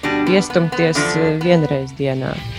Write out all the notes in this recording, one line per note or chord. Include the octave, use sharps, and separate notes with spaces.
B2 G3 D4
B3
B3
B3
E2 D3 F3 D4
B3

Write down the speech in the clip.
piestumties eh, vienreiz dienā.